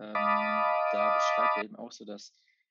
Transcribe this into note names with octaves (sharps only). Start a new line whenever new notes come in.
D#5 F5 A5 B5 D6 D#6